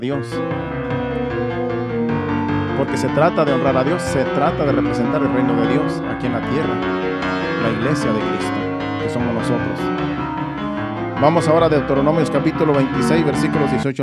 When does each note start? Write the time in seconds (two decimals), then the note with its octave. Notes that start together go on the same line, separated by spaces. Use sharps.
0.12 A#2
0.32 E3 C4
0.51 C#2
0.71 C3 B3
0.90 C#2
1.11 A#3
1.30 A#2
1.50 F3
1.69 A#2
1.89 D#3 A#3
2.09 G1
2.28 G2 A#3
2.49 G1
2.68 F3
2.88 G2
3.08 D3
3.28 A3
3.47 E3 C4
3.67 F2
3.87 C3
4.06 F2
4.26 F#3
4.46 C2
4.65 A#2 D4
4.85 B3
5.04 C#3 C#4
5.24 F1
5.45 D#2
5.64 E3
5.84 F3
6.04 A1
6.23 G#2 C#4
6.43 A3
6.63 F#3 C#4
6.82 F#2
7.02 D#3
7.22 F#2
7.42 E3
7.61 D2
7.81 C3 D4
8.01 A3
8.20 F#3 C#4
8.40 G#2
8.60 D#3
8.80 G#2
8.99 D#3
9.20 F2
9.39 C3 D4
9.59 F2
9.78 F#3 D4
9.98 D2
10.18 C#3 D#4
10.38 D2
10.57 G#3 D4
10.77 A2
10.97 F3 C4
11.17 A2
11.36 E3 C4
11.56 C2
11.76 C3
11.96 G#3
12.15 E3
12.35 D2
12.55 C#3
12.74 D2
12.94 F#3 A#3
13.14 D#2
13.34 D3 A3
13.53 D#2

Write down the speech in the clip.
Dios. Porque se trata de honrar a Dios, se trata de representar el reino de Dios aquí en la tierra, la iglesia de Cristo, que somos nosotros. Vamos ahora a Deuteronomios capítulo 26, versículos 18